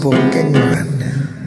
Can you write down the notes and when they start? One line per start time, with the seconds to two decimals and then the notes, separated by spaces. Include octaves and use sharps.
0.12 C3 F3 G#3 B3
0.54 C3 F3 G#3 B3